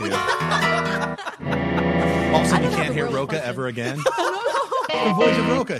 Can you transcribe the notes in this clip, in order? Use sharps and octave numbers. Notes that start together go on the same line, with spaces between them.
F4 F#4 A4 D5
E2
A#4 B4 D5 E5 A#5 B5
G3
E2 C#3 E3 F3 G3
A#5
D#4 G4 F#5 C6
E2 E3 C4 C5 D#5 A#5